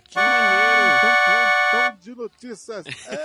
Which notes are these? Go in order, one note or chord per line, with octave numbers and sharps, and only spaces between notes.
D5 F#5 C#6